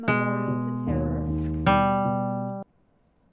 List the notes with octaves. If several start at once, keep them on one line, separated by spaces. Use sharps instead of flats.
B2 G#3
B2
D#2
D#2
B2 G3
B2